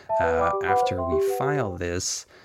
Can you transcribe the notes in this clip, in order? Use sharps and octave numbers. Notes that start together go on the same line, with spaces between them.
E5 A5
B4
D5 G5 B5 D6
G4
B4 F#5 B5 D6
C5
E5 G5 C6
G4
B4 F#5
G4
C5 G5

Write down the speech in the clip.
uh, after we file this,